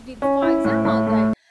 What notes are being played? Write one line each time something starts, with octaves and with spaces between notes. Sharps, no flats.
C#4
E4
A2
A2
A3